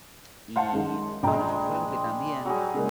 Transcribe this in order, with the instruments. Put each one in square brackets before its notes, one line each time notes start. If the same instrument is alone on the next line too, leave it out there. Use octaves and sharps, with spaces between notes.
[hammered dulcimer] C5 [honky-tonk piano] F5 F#5 A5
[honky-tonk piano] F#2 D#3 G#3
[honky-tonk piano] A#1 G5 A#5 [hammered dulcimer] G3 G#3
[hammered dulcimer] F#3 G3 G#4
[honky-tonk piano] C#3 G#3 A#3